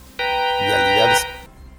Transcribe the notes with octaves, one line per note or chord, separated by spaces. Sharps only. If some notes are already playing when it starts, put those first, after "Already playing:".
B4 G5 A#5